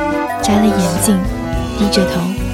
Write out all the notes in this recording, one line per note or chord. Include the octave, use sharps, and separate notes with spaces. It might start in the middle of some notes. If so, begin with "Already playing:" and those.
Already playing: D4
B3
G2 F5
G3 G5
F5
G2 C5
F3 D5
C4
A2
E3
D2
E3
D2 C5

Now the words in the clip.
摘了眼镜，低着头，